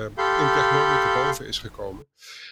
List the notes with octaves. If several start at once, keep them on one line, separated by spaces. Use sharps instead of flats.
G4 A4 F5 B5 C6 G6